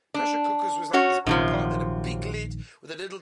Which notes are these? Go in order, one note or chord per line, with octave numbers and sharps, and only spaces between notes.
D4
C#4 F#4 C#5
A#1 F#2 C3 D#3 F3